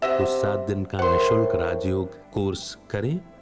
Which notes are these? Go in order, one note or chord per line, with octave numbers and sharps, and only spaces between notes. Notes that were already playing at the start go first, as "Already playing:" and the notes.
C3 F#4 D#5 E5
A2 A#4 C5 F#5 C6